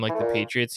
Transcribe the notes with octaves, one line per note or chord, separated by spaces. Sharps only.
E3
A3
A#2